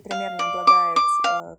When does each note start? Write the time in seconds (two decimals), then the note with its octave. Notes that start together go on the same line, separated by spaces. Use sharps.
0.11 F5
0.39 D5
0.67 D6
0.96 D6
1.24 F5